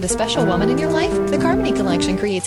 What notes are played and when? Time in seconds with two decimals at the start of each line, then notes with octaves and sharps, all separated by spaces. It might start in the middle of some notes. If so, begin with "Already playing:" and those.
0.10 A#3
0.35 E3
0.61 G4
0.86 E4
1.11 G3
1.37 C3
1.63 G4
1.89 D4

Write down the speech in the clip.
the special woman in your life? The Karmony Kollection creates